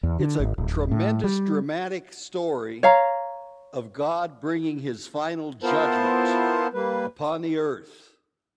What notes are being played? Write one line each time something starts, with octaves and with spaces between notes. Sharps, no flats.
E2
D3
G#1
D1
A2
G3
C#5 F5 A#5
B3 E4 F4 A#4 C5 A5
G3 A#3 B4